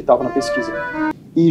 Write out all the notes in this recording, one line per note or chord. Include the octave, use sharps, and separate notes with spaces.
F4
D5
E4
B4
D#4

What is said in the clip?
estava na pesquisa. E